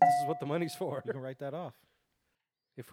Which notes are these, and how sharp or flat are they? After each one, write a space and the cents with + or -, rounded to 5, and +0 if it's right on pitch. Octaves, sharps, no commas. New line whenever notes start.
F5 +40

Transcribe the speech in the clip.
this is what the money's for. you can write that off. if